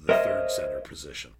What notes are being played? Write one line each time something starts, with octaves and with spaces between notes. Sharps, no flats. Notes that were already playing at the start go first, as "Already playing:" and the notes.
A#4 C5 C#5 D#5 E5